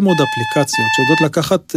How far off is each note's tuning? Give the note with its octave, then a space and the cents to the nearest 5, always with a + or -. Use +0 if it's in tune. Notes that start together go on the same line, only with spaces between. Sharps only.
A5 -30
A5 +5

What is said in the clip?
מאוד אפליקציות שיודעות לקחת